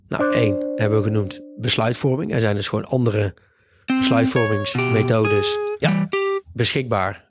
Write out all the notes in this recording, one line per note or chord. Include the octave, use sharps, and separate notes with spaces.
D4 C5
C4
C#5
B2 G4
G#4
E3 G3
G4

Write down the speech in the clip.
Nou, één hebben we genoemd besluitvorming. Er zijn dus gewoon andere besluitvormingsmethodes Ja, beschikbaar.